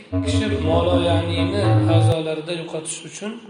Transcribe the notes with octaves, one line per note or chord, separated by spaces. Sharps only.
F#2
F2
F#2
E2
F#2
F2
F#2
G2
F#2
A2
G#2
A2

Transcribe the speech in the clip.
kishi moloyaniyni a'zolarida yo'qotish uchun